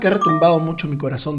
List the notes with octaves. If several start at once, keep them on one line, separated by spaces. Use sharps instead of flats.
D#6
D6
E5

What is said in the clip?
que ha retumbado mucho mi corazón